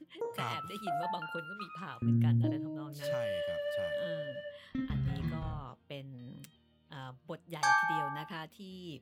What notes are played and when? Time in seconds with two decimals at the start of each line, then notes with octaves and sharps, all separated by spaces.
0.21 A#4
0.38 E6
0.87 F5
1.03 A5
1.22 F6
1.60 D#6
2.02 A#2
2.44 D#4
3.01 D5
4.75 C4
4.90 C2 C3 G#3
5.05 G#1 F3
5.19 D#2 B2 D3 E3
5.41 D1
7.63 G#5 A5 D6 G6 G#6